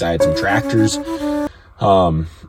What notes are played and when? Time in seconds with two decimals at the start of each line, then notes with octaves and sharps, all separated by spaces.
0.20 D4 C#5
0.33 E4
0.48 D4
0.63 C#4
0.76 C#4
0.91 D4
1.05 E4
1.19 D4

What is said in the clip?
I had some tractors, um,